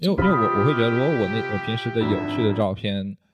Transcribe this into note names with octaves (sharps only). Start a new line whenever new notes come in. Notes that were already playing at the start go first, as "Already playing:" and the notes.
C3 F4 G4 D#5 B5 B6
G#1 F2 D4 F#4 E5